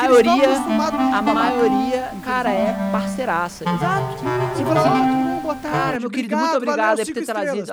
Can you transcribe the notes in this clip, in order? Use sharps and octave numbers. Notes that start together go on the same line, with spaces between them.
C4
D4
C4
B3
A3
D4
C4
D4
C4
C4
B3
A3
G3
G3
F3
D3
C3
B2
C3
B2
A2
C3
D3
C4
C4
C4
D3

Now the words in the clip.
maioria, acostumados com gente a babaca, maioria, né? cara, é parceiraça. Exato. Você Então, fala, assim, ó, tudo bom, boa tarde. Cara, meu querido, muito obrigado por ter trazido.